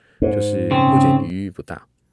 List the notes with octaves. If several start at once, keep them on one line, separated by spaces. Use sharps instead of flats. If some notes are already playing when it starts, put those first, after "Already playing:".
G#2
C#3 C4